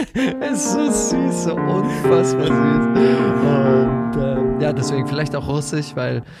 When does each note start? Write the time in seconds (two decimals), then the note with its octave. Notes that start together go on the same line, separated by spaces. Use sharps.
0.18 C4
0.42 D4
0.65 A#3
0.87 G#3
1.10 F3
1.57 D3
2.04 C3
2.50 A#2
2.96 C3
3.19 A#2
3.43 A#2
3.65 C3
3.88 A#2
4.36 C3
4.82 D3